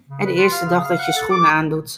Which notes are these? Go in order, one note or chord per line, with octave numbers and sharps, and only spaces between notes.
C#3
B4
F4
F5
C#3
F5
F#5
A4
D6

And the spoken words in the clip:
De eerste dag dat je schoenen aandoet.